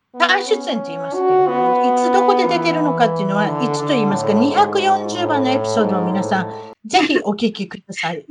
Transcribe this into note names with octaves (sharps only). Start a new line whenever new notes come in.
B3
C#4
F#4
B3
E3
D3
D3
A2
G#2
A2
A2
G#2
A2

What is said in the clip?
再出演って言いましたけれども、いつどこで出てるのかっていうのは、いつと言いますか、240番のエピソードを皆さん、ぜひお聞きください。